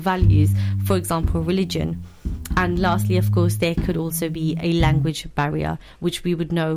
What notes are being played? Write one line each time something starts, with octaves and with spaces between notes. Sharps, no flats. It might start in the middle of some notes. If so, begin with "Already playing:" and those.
G2
F2
E2
G2
G#2
E3
C#3